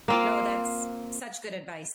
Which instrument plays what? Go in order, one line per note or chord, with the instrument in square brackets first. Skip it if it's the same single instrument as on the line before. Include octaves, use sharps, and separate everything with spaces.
[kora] A#3 C4 F4